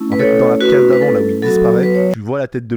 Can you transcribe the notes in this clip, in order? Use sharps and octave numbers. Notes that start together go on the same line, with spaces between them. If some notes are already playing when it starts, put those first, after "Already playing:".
Already playing: A3 C#4 E4
B4
A4 C#5
F#4 B4
B4
A4
F#3 B3 F#4 A4
B4
C#5